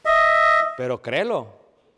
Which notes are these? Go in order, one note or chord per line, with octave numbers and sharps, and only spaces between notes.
D#5 E5